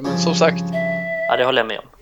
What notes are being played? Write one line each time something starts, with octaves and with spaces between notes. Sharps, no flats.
G2 C#3 F3
E5